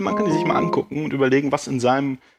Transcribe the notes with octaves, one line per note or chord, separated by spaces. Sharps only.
G#3 C6
F3 A#5
G#3 C6